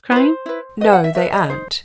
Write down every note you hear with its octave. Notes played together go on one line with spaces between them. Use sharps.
E4 B4 C5
E4 B4
F#4 B4 D#5
F#5
E5
F#4 B4 E5
D#5
D#4 C5